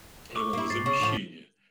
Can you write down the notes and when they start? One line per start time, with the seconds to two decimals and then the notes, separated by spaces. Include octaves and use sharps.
0.36 C#6 D6
0.53 A#3 E4
0.70 G#2 A6 C7
0.86 C#3 C#6
1.00 D2 A2 F3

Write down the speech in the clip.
э, замещения